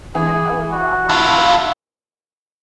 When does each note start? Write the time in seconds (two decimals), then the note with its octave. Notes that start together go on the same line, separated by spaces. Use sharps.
0.15 E3 G#4
0.72 F#4
1.10 E4 F4 A5